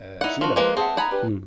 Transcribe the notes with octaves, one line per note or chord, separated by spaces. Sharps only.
D#4 E4 B4 D5 F#5
F3 F4 F#4 A5
F3 G#3 A#3 B4
C4 G#4 E5 F#5 A5
D#4 F#5 G#5 A#5 B5
D4 G4 B4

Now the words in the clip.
skiløypa. Mm.